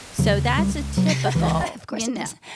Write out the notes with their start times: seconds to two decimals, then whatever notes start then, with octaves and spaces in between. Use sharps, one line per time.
0.19 D#2 C#3 F#3
0.57 C#2 G3
0.97 C3 F#3
1.35 C#2 E3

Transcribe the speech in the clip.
So that's a typical. Of course you know.